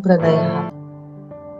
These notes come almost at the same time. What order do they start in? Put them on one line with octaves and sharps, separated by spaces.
A2 F3 A3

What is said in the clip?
para dar errado.